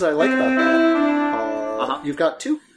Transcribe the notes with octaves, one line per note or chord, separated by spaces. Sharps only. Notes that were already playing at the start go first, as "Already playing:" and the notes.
C4
E4
D4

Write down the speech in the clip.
that I like about that are Uh-huh. you've got two